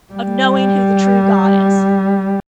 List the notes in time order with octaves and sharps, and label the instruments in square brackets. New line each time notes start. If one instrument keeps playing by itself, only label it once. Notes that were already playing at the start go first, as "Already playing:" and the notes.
[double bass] G3